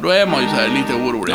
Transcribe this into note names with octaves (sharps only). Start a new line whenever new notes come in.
G#3 D4 D#4 G4 A#4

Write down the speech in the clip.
Då är man ju så här lite orolig.